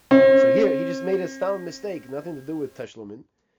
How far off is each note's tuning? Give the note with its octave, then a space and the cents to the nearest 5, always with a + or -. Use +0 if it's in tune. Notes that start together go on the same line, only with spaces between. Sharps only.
C4 +40